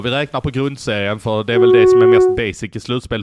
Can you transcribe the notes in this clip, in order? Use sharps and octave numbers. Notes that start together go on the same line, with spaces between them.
F#4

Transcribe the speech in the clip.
Vi räknar på grundserien för det är väl det som är mest basic i slutspel.